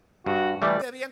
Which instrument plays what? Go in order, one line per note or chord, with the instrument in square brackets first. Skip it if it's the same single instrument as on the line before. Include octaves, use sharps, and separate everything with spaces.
[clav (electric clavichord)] G2 [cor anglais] F#4
[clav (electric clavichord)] E3 G3 A3 [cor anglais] D5